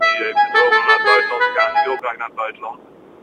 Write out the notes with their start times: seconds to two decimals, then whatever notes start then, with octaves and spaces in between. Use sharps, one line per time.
0.02 E5
0.37 G#5
0.55 A4
0.71 A4
0.88 A4
1.05 G#4
1.40 B4
1.58 E5
1.76 G#5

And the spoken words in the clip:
Die heeft de droom om naar het buitenland te gaan. Die wil graag naar het buitenland.